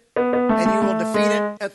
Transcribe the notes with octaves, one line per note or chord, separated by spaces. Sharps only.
B3
B3
A3
A3
A3
G#3